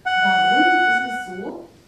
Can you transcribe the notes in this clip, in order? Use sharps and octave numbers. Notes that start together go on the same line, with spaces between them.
F#5